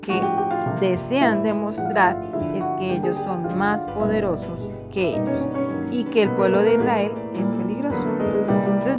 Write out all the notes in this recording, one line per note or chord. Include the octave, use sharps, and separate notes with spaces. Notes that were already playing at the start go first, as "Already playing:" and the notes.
A2 F3 G#3 F#4 F#5
G4 G5
G4 G5
F4 F5
C3 F3 A#3
A2 E3 A3 E4 E5
A2 F3 G#3 F#5
F5
E5
F4 F5
D3 F3 G#3 E4 E5
F#4 F#5
D3 G3 A#3 G4 G5
G#4 G#5
G4 G5
G4 G5
D3 F3 G#3 F4 F5
F#5
F4 F5
B2 G3 A#3 E4 E5
B2 G#3
E5
B2 G3 A#3 D#4 D#5
C#4 C#5
C#4 C#5
C#4 C#5
D#3 F#3 A#3
B2 F#3 A#3 B3 B4
A#3 A#4
A3 A4
A#3 A#4
A2 E3 G#3 A#3 A#4
A#2 G3 A#3
D3 F#3 A#3 B3 B4
A3 A4
G#3 G#4
G#3 G#4
C3 E3 G3 A#3 G4
G3 G4